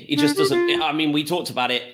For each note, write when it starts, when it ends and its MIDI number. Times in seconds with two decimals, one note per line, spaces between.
0.16 0.32 62
0.36 0.46 67
0.52 0.79 65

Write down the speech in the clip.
He just doesn't. I mean, we talked about it.